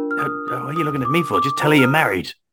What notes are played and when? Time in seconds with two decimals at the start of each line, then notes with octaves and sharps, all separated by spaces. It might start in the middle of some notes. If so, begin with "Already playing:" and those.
Already playing: D4 F4 A#4
0.11 F6
0.19 D#6
0.48 D#6
0.76 D#6
1.05 D6
1.34 D6
1.62 F4 C5 A#5
1.78 F6
1.83 D#6